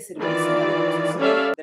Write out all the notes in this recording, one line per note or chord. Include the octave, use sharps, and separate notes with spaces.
D#3 E3 F4 D5
G3 C#4 A4 D5 E5 F5